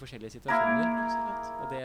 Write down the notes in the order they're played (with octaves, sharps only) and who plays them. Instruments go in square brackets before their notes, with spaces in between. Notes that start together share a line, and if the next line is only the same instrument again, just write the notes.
[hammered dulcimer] A#3 E4 G#4 A#4